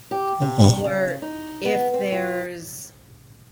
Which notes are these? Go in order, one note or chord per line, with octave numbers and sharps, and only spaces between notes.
G4
C3
C#3
D#4
B3
C4
F4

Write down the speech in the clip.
Mhm. Or if there's,